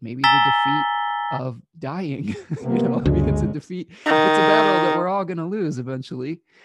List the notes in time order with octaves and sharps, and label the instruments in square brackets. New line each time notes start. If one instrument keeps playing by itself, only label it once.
[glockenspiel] G#5 A#5 E6 A6 B6 G7
[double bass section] C3 A#3 B3
[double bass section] G1 C#3 G#3 [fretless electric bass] D2
[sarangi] D#3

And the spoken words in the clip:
Maybe the defeat of dying. you know, I mean, it's a defeat. It's a battle that we're all going to lose eventually,